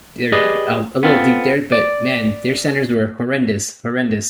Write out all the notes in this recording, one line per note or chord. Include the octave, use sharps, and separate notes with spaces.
G4 G#4 B4 D5 D#5
B3 C4 F4 A4
D5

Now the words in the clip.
they're a little deep there. But man, their centers were horrendous, horrendous.